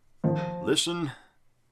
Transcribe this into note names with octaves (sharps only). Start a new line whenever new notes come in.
D#3 F3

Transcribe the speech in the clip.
listen